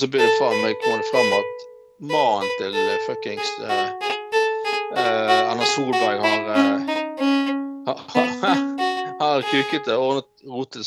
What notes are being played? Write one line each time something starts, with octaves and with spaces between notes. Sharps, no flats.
A4
B4
A4
B4
B4
B4
A4
G#4
F#4
G#4
A4
G#4
F#4
F#4
G#4
F#4
E4
C#4
D#4
C#4
B3
C#4
F#4
G#4